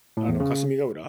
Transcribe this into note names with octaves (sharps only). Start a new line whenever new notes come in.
A2
E2
C#3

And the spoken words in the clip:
あの、霞ヶ浦？